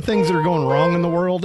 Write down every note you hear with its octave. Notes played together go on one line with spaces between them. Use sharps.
A#4
C5